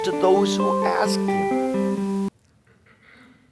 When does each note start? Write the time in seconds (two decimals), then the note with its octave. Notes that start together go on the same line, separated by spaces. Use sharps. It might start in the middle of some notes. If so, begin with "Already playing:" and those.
Already playing: A4
0.13 D4
0.36 G3
0.60 C5
0.82 A4
1.05 G3
1.28 G4
1.51 C4
1.74 G3
1.97 G3